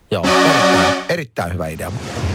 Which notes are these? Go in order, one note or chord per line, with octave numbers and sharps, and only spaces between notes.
F#3 C#4 F#4 D5 D#5